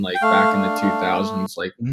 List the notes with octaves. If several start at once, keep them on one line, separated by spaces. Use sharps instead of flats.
G5
A3 F5
D4
A3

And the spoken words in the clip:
like back in the 2000s, like mm-hmm.